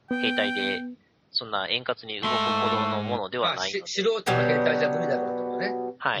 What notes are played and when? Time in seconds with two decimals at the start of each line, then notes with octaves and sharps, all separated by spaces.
0.11 B3 G5
2.24 G#2 A3 C6
4.26 B2 F#3 G3 B3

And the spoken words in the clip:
兵隊で、そんな円滑に動くほどのものでまあ、はないので、し素人の兵隊じゃ無理だろうってことね。はい。